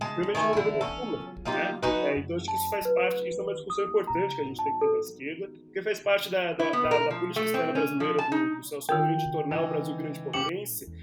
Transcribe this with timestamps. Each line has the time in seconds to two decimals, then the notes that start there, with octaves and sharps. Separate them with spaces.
0.01 G#3 A5
0.35 D#3 A3 G#5
0.53 D3 E4
0.81 C#4 A4
1.45 A#3 D#4 F4 G4
1.83 D#4 F#4 G#4 B4
2.48 A5
2.85 B4
3.70 D#6
4.07 A#5
4.59 A5
4.81 A4
6.59 E4
6.73 B3
6.91 A#4
7.10 F3
7.36 A3
7.54 C4
7.75 C#4
8.00 F3
8.19 A5
8.32 D#4
8.89 D#3 F4 A#4 G5
9.51 E3 D#4
10.33 C#3 C#4 G4 D6 C#7 F#7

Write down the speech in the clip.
principalmente no governo Lula. Né? É, então, acho que isso faz parte, isso é uma discussão importante que a gente tem que ter na esquerda, porque faz parte da, da, da política externa brasileira do, do Celso Amorim de tornar o Brasil grande potência